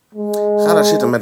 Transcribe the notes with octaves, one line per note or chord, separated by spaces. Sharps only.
G#3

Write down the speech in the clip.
Ga daar zitten met